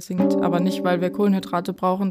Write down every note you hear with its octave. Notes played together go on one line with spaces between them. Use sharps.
G3 C#4 D4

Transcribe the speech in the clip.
sinkt. Aber nicht, weil wir Kohlenhydrate brauchen,